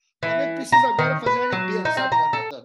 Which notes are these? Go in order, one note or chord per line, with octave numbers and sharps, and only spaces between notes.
E3
A#5
D#3
B4
F#3
D#4
C4
A#5
A4